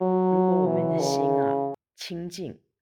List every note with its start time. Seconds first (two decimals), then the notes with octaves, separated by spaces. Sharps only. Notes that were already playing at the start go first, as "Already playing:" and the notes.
Already playing: F#3
0.66 E3
1.01 C#3